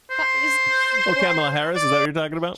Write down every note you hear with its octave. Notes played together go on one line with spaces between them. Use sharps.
C5
D5